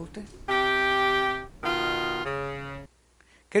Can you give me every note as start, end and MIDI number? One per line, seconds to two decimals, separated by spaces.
0.48 1.41 48
0.48 1.41 67
1.64 2.23 47
1.64 2.23 51
1.64 2.23 65
2.24 2.82 49